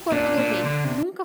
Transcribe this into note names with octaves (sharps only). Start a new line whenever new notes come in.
A#2 D4
A#2
D3
C3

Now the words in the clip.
corpo do rei nunca